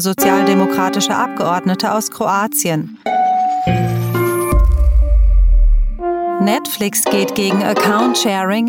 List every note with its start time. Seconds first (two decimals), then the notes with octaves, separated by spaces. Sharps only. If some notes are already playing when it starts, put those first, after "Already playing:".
0.18 C#4 G4
3.06 F#5
3.67 A#2 F3
4.14 F4
6.01 F4
7.06 C4 C#4 B4
7.50 D4 B4
7.76 G#4 A#4 C5
7.99 F4 G#5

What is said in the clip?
sozialdemokratische Abgeordnete aus Kroatien. Netflix geht gegen Account Sharing